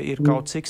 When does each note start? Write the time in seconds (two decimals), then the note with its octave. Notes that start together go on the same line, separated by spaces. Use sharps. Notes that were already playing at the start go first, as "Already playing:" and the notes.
0.19 D3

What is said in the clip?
ir kaut cik